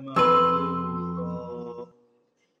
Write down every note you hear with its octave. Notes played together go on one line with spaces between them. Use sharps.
F2 B4 C6 E6